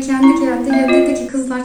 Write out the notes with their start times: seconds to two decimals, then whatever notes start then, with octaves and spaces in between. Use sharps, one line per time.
0.23 E4 A#5
0.70 B3 E5
0.88 F4 D#5